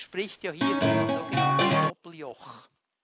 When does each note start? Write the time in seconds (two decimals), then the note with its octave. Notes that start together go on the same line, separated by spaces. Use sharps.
0.61 C#4 D#4
0.81 F#2 A2 D#3
1.09 C#4
1.33 C#3 F#4
1.59 G3 F4 D5
1.70 D#3 C#4